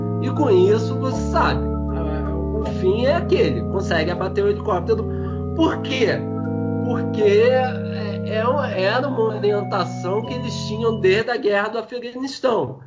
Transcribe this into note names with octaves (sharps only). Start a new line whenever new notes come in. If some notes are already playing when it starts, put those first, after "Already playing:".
Already playing: A2 F3 A#3 D#4 G#4
A4
D2 D3 F#3 A3 D4
G#4
G4
F2 D3 F3 G#3 B3 G#4
F2 D3 F#3 B3
G4
G#4
G#2 E3 A3 C4 D#4 A4
A#4
G#2 F3 G#3
B2 F#3 B3 C5
F#5
F#2 C#3 F3 A3 B5